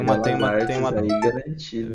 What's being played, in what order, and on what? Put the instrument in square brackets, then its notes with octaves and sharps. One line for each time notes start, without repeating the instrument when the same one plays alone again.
[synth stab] G5
F#5
F#6
F#5
G4
F#2
E5
A5